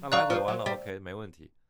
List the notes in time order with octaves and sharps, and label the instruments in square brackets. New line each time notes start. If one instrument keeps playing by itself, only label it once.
[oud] F#3 [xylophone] D5 F5 A#5 C#6 F#6
[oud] F3
F#3
G3